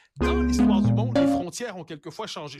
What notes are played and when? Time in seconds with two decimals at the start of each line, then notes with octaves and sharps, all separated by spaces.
0.21 C#2 B3 G#4 C6 G6 D7
0.59 G#3 B3
0.84 A#2
1.16 C#4 C#5 D5 F5